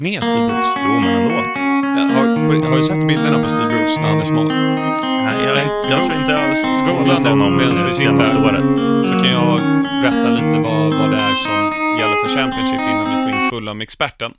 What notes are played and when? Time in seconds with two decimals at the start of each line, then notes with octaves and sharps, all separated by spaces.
0.22 A#3
0.49 F#4
0.76 C#4
1.02 A#3
1.30 F#4
1.56 C#4
1.83 C#4
2.09 A#3
2.36 D#3
2.63 D#3
2.89 D#3
3.17 A#3
3.43 D#4
3.70 D#4
3.96 D#3
4.23 D#3
4.50 C4
4.77 D#4
5.03 C4
5.30 G#3
5.57 G#3
5.84 C4
6.10 C4
6.37 D#4
6.64 C4
6.91 C#3
7.17 C#3
7.44 F3
7.71 F3
7.97 C#3
8.24 C4
8.51 C#3
8.77 A#3
9.04 F#3
9.31 D#3
9.58 C#4
9.85 C#4
10.11 A#3
10.38 D#3
10.65 D#3
10.92 C4
11.19 C5
11.45 D#4
11.72 D#4
11.99 G#4
12.26 C4
12.52 C4
12.78 D#4
13.06 C4
13.33 F#4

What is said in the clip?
ner, Steve Bruce. Jo, men ändå. Ja, Har, har du sett bilderna på Steve Bruce när han är smal? Nej, jag, Nej, jag go- tror inte jag har skådat honom medan eh, senaste året. Så kan jag berätta lite vad, vad det är som gäller för Championship innan vi får in Fulham-experten.